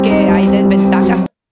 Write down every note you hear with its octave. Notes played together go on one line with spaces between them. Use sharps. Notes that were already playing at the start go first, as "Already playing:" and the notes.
Already playing: G3 C4
D#4
G3
C4
G3
C4
F#3